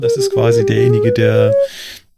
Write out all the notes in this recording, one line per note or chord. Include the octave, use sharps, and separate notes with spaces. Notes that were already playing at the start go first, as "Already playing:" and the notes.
A#4
G4
G4
A#4
G4
G4
G#4
B4
B4
B4
C#5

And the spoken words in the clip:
Das ist quasi derjenige, der